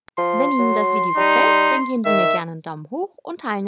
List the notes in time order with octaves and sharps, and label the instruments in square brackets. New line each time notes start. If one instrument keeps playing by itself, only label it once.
[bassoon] F3 [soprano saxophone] C6
[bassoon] F#3
[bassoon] G3 [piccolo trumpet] D#4
[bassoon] D#3 [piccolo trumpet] E5